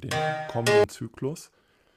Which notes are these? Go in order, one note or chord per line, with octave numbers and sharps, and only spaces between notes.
D#3
G#3